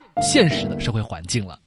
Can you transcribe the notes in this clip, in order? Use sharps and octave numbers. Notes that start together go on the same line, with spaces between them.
G2 D3 A3 F5
E2 D3 G3 A#3 E5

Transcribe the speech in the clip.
现实的社会环境了。